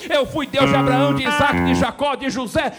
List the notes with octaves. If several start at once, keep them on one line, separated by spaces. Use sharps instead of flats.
C#3
D4
F2